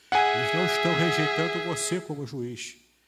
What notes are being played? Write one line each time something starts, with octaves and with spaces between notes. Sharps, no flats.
G#4 E5 F#5 G#5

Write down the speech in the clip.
Eles não estão rejeitando você como juiz,